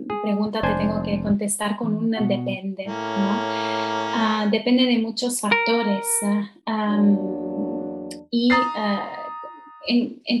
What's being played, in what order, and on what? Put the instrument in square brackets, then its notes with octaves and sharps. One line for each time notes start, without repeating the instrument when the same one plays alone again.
[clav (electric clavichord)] G#4
[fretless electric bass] F1 [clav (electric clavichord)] D4 C5 G#5
[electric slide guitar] E3
B2 B3 F#4 F#5
[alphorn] A2 [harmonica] A#3 C#4
[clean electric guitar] A#4
[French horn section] E2 F#3 A#3 D4
[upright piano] A#5 D#6 A6 C7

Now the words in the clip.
pregunta te tengo que contestar con un depende, ¿no? Ah, depende de muchos factores em, y eh, en,